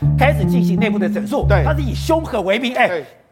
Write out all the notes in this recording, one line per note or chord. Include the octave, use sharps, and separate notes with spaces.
D2 D3
F3
G#3
C#2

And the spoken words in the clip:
开始进行内部的整肃，对，他是以凶狠为名，哎，